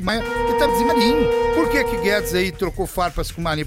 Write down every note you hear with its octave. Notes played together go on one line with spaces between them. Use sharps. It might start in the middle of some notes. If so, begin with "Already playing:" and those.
A3 B3 A#4